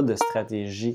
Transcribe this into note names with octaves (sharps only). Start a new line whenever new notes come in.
A#4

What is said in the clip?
de stratégie